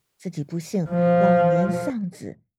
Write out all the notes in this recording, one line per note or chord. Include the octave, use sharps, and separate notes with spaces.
F3